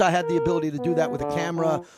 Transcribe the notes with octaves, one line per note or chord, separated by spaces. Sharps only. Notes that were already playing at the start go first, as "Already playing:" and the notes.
A#4
B3
D3
F3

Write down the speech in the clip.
I had the ability to do that with a camera